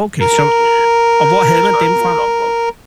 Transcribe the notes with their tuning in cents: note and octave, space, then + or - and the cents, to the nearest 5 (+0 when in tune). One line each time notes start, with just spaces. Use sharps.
A#4 -5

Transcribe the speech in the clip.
Okay, Det så-. Og hvor havde Det man dem fra? Om, hvor,